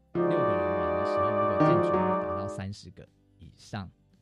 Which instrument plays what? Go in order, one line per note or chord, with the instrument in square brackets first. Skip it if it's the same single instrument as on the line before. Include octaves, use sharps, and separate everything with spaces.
[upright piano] F3 [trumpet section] G#3 D#4 F#4 D5
[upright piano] D#3
F3
F#3